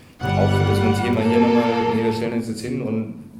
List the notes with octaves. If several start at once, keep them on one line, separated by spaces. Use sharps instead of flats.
G1 G3 F#5
A#3 A4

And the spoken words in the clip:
auch so ein Thema hier nochmal, nee, wir stellen uns jetzt hin und